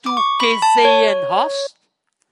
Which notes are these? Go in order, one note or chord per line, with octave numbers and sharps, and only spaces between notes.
D6
C#6
B5
A5
C#5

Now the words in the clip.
du gesehen hast,